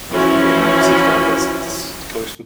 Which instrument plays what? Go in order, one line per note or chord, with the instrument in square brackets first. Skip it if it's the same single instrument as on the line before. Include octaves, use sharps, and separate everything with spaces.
[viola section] E3 F3 C#4 E4 F#4